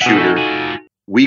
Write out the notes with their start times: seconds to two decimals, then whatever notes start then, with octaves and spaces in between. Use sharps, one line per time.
0.02 B2 E5 F#5 G#5
0.16 D#4 F#4 A4
0.37 F4 G#5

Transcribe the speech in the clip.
shooter, we